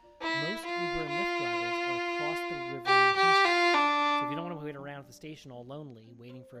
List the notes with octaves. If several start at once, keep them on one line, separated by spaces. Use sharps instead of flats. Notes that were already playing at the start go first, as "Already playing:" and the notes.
E4
F4
F4
G4
G4
F4
D4